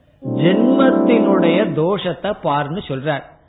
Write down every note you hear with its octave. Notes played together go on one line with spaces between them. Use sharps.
F#3 G3 A3 C4 D4 E4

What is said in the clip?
ஜென்மத்தினுடைய தோஷத்தை பார்னு சொல்றார்.